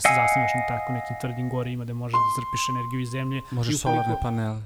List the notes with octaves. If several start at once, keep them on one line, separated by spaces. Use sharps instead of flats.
D#5 F5 F#5 G#5 E6
C6
G5